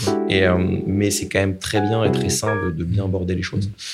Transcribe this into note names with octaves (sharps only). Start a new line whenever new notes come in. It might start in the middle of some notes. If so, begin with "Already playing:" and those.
G#3 D4 E4 F#4 G4 A4
G#4 F#5 G#5
C3 G3 E4 F#4 G#4
A#4 D6 G#6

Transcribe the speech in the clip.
et, mais c'est quand même très bien et très sain de, bien aborder les choses.